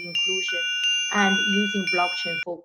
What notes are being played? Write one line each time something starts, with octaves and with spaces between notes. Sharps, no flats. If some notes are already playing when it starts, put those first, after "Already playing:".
Already playing: D7
F7
F#6
F7
F#6
D7
D7
F7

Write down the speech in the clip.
inclusion, and using blockchain for